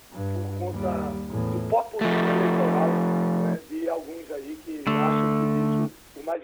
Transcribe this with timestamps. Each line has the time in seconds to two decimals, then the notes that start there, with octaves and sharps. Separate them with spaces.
0.13 G2
0.71 D#2 G3
1.30 E2 A2
2.01 F3 A3
4.87 D3 A3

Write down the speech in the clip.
por conta do populismo eleitoral né, de alguns aí que acham que disso o mais